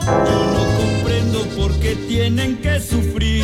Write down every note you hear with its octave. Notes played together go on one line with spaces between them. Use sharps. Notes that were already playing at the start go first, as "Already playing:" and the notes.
C#2 E3 C4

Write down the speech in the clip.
Yo no comprendo por qué tienen que sufrir.